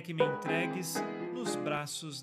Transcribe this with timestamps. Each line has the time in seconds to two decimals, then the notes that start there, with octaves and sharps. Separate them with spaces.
0.20 G#3 B4
0.46 C4 E4 G#4
0.70 E3
0.95 G#3 B3 E4 G#4
1.20 F3
1.45 G#3 D4 F4 G#4